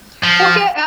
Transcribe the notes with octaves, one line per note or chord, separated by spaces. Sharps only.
F3